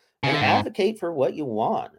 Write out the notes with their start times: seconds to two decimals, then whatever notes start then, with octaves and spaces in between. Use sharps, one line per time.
0.24 C#3
0.32 D3
0.41 G#2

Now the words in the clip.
and advocate for what you want.